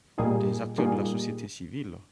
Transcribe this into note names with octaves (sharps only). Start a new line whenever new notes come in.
A#2 G3 A#3 D#4 G#4
A#2 G3 A#3 D#4 G#4